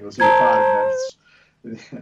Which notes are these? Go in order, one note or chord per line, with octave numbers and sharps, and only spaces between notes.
C5 A5 A#5 G#6